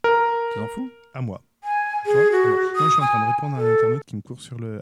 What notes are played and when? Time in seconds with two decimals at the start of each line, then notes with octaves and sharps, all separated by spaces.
0.04 A#4
1.64 G#5
2.06 G#4
2.32 F#4
2.76 D#6
3.01 G#5
3.57 A4